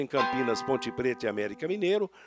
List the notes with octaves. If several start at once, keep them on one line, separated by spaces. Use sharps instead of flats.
B3 F#4 G4 C6